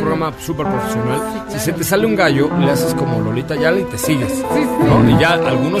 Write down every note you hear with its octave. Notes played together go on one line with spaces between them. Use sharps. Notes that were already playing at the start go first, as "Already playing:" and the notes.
Already playing: C3 C4
G3
A3
E3 E4
E3 E4
C4
D3 D4
F3
E3 C4
B3
C3 C4
B3 B4
C4 C5
A4
E3 B3 B4
D3
E3
C4 C5